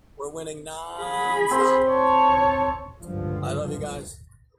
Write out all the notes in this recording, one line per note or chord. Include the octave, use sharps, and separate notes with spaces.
G#4 B5
C4 C6
C#5 A5
G1 C#2 G2 D3 F3 F#3